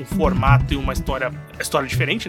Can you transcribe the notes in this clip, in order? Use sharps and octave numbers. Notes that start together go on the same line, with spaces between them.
G3
F#3
A2
B2
C#3
D3
F#3
E3
D3
B2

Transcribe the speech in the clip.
um formato e uma história, história diferente,